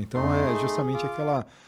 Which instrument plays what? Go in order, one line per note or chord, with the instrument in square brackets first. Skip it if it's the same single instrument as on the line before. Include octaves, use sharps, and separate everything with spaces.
[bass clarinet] F2 [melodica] A3 D#4 C6
[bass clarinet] G#4
[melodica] F4 D6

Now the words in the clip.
Então é justamente aquela